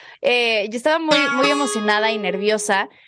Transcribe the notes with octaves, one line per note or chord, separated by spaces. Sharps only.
C#4
G#4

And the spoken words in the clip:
eh, yo estaba muy, muy emocionada y nerviosa.